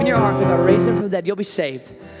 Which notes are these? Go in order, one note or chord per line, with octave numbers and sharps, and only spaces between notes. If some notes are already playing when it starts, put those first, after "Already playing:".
Already playing: E2 F3 C#5
C3
C3
F3